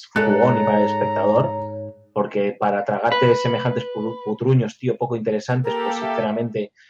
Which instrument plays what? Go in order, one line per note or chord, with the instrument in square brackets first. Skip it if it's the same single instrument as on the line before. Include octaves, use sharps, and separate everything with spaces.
[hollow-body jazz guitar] G#2 G#3 [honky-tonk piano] A4 F#6 [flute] C#5 [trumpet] A#5
[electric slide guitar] B4
[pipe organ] A#3 G4 A4 [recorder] A#4
[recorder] E5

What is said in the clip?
jugón y para el espectador, porque para tragarte semejantes pu- putruños, tío, poco interesantes, pues sinceramente